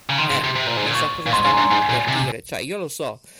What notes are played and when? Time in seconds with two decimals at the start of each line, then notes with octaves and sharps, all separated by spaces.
0.09 C#3 A#5
0.18 D#3 C6
0.30 G#2
0.44 C3
0.56 C3
0.67 A#2
0.77 G#2
0.86 A#2
0.94 C#6
1.26 A#2
1.33 G#2 C6
1.45 G#2 G#5
1.54 A#5
1.58 G2 C6
1.71 G#2 G#5
1.89 A#2
2.08 C3